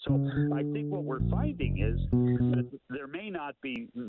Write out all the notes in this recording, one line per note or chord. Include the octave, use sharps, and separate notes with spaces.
C#3
D3
A#1
F#1
F1
B2
B2